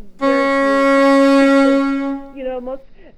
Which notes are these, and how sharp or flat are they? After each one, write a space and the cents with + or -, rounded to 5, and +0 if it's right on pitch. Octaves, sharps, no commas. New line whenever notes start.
C#4 -15